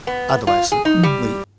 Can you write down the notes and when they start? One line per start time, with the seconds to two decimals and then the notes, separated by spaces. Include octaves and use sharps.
0.07 B3
0.47 F4
0.72 G#4
0.85 D#4
1.03 G3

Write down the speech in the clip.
アドバイスも言